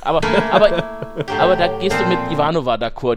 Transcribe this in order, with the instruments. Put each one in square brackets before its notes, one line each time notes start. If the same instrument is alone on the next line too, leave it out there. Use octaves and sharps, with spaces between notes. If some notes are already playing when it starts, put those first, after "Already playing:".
[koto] A3 A#3 E4 G#5
A2 F#3 G4
A#2 F3 C4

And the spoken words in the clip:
Aber, aber, aber da gehst du mit Ivanova d'accord.